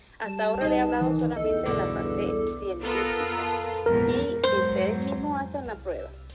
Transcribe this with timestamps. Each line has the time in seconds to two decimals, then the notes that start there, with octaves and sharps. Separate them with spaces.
0.25 G3 A5
0.61 D#4 G#4 D#5
1.01 D#3 E3
1.36 E2 A4 D#5
1.66 G2 B2 D3 D6
2.83 B3 F4 A4 A#4
3.86 A#1 E2 G#2 A#4
4.44 G#2 F#3 C5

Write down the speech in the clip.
hasta ahora le he hablado solamente de la parte científica. Y si ustedes mismos hacen la prueba,